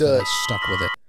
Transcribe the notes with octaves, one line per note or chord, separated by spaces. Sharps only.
A5 B5 D#6 E6 B6
F#7 G7
A5 C6
C#6 D6 F6 A#6 B6 F#7
F6